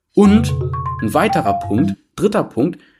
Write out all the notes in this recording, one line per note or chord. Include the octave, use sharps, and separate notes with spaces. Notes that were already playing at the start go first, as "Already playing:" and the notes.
F2
C#3
B2
F#4
C#6
C6
G#6
G5
F5
G2
G3